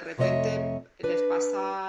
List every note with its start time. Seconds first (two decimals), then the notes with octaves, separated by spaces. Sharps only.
0.18 F2 C3 A3 C#5 D#5 E5
1.03 D4 B4